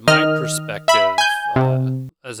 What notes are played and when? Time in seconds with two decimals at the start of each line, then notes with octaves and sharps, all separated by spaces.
0.08 D#3 D#5 F6
0.88 E5 B5
1.18 G#5 G6
1.56 C3